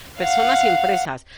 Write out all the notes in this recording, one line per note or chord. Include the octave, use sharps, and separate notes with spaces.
F5 F#5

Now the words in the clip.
personas y empresas.